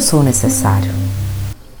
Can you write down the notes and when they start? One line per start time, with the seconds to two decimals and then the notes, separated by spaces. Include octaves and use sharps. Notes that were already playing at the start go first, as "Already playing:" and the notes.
0.23 G2
0.46 C4
0.69 G2
0.92 G2
1.15 C2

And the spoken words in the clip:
sou necessário?